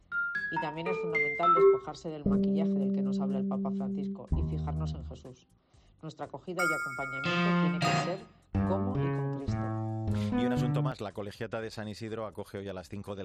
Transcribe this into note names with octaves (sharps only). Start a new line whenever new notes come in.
F6
G#6
A#5
A4
C7
E6
G4
G3
D#2
D#6 F6 C#7
F3
D#3 F#3 F5 D#6
G2
C#3
A2
G#2
B3
D3